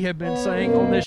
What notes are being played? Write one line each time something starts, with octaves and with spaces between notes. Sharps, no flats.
B3 C#5
F#2 B2 A#3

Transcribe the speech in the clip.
have been saying on this